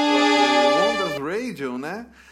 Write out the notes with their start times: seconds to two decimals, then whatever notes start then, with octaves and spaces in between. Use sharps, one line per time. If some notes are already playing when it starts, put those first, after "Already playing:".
Already playing: D4 G#4
0.17 D5